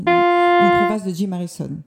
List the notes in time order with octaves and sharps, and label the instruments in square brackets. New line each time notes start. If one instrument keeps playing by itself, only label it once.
[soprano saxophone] F4